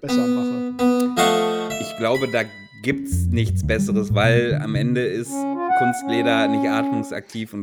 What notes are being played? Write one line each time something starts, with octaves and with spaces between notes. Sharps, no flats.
B3
B3
F3 A3 D#5 F5 F#5 C#6
E5
B5
C#4
F2
A2
F#2
D2
G3
G3
A2
B2
A3
D3
C#3
C#4
F4
F#5
C#4